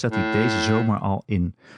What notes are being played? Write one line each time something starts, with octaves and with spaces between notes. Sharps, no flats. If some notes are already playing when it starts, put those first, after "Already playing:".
A2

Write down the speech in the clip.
Dat die deze zomer al in